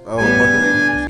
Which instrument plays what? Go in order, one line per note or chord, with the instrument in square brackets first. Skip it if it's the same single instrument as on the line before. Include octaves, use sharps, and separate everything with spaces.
[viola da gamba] A2 G3 B3 [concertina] G#5
[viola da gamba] D4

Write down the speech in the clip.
oh kalau dulu emang sih